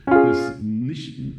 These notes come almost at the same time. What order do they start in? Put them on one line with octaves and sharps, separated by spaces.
C#4 F4 G#4